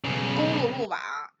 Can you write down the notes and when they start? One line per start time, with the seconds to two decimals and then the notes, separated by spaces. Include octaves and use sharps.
0.05 B1 C#3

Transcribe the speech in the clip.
公路路网，